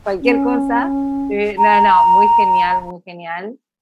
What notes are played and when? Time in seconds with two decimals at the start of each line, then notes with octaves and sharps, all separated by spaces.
0.22 C#4
1.58 A#5